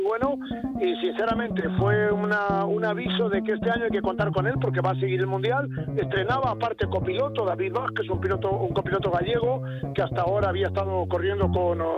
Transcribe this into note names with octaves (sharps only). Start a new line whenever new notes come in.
C4
A#3
C4
A#3
A#3
A3
F#3
F#3
A#2
F#3
F#3
F3
F#3
A3
F#3
A#3
A3
A#3
D#3
C#3
C3
D#3
C#3
C3
A#2
A#2
A2
F#2
A2
F#2
A2
A#2
C3
C#3
C3
C#3
C3
C#3
C3
C#3
C3
C#3
C3
C#3
C3
A#2
A#2
F#2
F2
F#2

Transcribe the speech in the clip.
bueno y sinceramente fue una, un aviso de que este año hay que contar con él porque va a seguir el Mundial. Estrenaba aparte copiloto David Vázquez, un piloto, un copiloto gallego que hasta ahora había estado corriendo con,